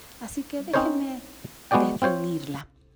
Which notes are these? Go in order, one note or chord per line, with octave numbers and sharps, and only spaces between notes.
C4 C#4 D#4 A#4 C5 C#5
G#3 B3 F#4 G#4 D5 G5
C4 F4 C5 C#5